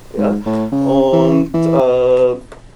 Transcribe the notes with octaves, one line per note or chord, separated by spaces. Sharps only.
G#2
A2
C#3
E3
E3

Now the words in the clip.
Ja? Und äh,